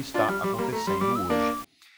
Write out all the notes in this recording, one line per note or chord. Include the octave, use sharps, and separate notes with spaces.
D4 F4 A6
G3 F6
G3 D6
G3 A#3 C6
A#5
A3 A#5
G3 C6
G3 D6
E6
A#3 D4 D6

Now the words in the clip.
está acontecendo hoje.